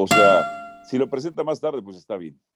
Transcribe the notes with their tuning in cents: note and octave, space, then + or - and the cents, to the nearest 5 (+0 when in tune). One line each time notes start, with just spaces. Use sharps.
F5 -25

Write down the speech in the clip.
O sea, si lo presenta más tarde, pues está bien.